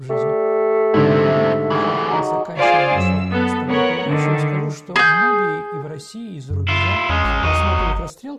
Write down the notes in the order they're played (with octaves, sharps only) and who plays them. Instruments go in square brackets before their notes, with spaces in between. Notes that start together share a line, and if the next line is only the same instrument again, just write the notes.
[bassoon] A3 [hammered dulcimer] G4 D5
[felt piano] G#2 D3 [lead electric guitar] C4 E4
[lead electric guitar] D2 E3 [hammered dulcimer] G#4 G5
[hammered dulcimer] F#3 D#4
[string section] F4 G#4 C5 D5 F5
F#2 E6
B3 A4
B3 A#4 C#5 F#5
D3 D#3
[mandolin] G#4 G6
[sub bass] F#2
[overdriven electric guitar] E4 F4
[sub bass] E2 [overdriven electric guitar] G#3 C#4
[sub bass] A1
[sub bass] E2 [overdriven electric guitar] F#3 D#5
[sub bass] G1